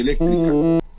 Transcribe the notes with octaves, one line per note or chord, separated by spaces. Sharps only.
E3
F3
E3
D3
E3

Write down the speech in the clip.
eléctrica,